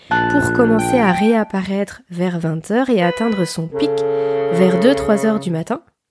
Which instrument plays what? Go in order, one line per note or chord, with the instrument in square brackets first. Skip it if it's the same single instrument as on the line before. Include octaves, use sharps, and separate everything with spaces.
[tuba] A#1 [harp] A5 F#6
[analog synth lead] G5
[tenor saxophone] B4
[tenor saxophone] C#3 [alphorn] A4